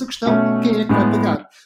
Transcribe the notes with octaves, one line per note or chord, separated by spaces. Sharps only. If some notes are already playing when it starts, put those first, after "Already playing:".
B2 A3 C#4
A2 G#3 B3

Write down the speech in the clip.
a questão, quem é que vai pagar?